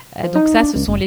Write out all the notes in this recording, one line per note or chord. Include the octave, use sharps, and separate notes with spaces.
F3
D#4
D4
C#2
F#1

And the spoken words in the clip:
donc ça, ce sont les